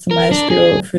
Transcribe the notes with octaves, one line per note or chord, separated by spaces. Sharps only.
A#4
D4
G#4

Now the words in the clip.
zum Beispiel für